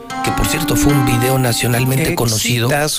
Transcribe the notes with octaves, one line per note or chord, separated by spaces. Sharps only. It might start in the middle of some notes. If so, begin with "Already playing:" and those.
Already playing: C3 A#3
C4
C#4
D4
C#4
C4
C4
A#3